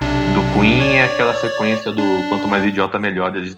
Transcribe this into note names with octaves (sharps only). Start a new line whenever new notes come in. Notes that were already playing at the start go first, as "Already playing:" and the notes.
B1 C3 D4
C#5 D5
D4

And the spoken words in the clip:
do Queen é aquela sequência do Quanto Mais Idiota Melhor,